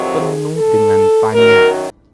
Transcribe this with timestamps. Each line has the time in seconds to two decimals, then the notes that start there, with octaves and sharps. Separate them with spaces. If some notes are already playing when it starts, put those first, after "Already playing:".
Already playing: F2 C3 D#3 F#3
0.18 G#4
0.56 A4
1.33 F#2 D#3 F#3 A#4